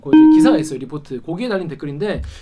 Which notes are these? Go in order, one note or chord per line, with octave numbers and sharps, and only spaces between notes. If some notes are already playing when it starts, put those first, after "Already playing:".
D#4